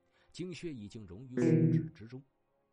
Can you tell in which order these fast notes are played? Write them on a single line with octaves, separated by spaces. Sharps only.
B2 E3 D#3